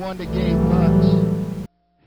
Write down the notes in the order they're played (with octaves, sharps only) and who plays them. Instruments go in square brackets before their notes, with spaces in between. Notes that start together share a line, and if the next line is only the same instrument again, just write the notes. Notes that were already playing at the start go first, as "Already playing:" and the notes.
[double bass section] C2 A2 E3 F#3 G3 A3